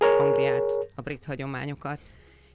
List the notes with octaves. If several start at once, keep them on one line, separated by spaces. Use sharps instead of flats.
G#4 A#4 C#5